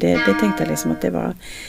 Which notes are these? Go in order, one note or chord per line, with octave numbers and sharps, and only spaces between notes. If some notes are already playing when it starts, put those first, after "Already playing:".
A#3 D#4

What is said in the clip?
Det, det tenkte jeg liksom at det var